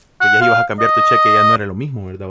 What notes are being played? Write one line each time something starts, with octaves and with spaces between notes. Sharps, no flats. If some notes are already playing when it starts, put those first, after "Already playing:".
F#5
F5
D#5